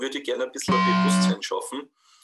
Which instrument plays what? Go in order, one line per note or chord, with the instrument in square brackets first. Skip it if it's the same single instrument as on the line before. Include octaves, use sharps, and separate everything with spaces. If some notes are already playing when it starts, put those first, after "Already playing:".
[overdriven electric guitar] F#3 C6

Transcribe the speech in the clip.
würde ich gerne ein bisschen ein Bewusstsein schaffen,